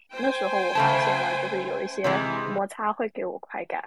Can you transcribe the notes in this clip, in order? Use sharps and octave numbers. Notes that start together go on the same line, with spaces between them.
C5 G5 G#5
C#3 A3 A5
C3 E3 G#3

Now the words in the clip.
那时候我发现了，就是有一些摩擦会给我快感。